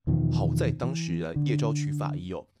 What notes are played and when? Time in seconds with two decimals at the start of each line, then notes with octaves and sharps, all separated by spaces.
0.07 E2 B2 D#3 F3
0.83 E3
1.36 D3